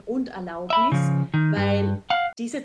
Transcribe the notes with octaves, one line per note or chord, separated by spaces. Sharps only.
E5 B5
C#3 F3
D#3
G2
F5 F#5